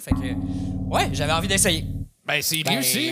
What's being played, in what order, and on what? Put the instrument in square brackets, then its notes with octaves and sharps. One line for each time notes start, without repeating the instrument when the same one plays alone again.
[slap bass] D1 F#2 C4 C#4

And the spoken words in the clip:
Fait que, ouais, j'avais envie d'essayer. Ben, c'est réussi.